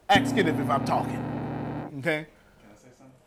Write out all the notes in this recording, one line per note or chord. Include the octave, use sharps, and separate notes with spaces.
D2 A#2 B3 C#4